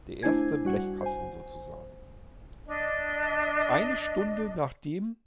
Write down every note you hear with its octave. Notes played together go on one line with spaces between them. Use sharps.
A3 D4 E4 C5 G#5 G#6
G3 F#4 F#5
C5 G#5
D4 D#5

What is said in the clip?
Der erste Blechkasten sozusagen. Eine Stunde nachdem